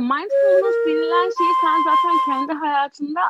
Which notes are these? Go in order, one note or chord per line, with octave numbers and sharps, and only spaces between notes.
C#5
A#4
C6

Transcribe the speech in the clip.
mindfulness denilen şeyi sen zaten kendi hayatında